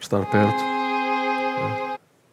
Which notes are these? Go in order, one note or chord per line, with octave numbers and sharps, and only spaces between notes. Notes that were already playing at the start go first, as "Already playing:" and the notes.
C4 G#4